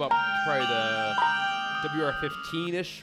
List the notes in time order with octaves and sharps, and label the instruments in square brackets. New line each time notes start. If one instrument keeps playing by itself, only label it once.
[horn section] G5 [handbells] A#5 [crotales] F6 F7
[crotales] D6 F7 F#7
[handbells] A#5 B5 [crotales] D#6
[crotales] D#6